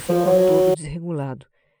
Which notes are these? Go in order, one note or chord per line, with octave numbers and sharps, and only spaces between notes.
F3
F#3